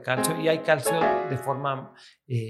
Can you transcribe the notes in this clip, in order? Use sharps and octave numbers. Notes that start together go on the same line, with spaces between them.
G#3 C4
A4 C#5 G#5
F4 F#4 G#4 D5 E5 G#5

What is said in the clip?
calcio y hay calcio de forma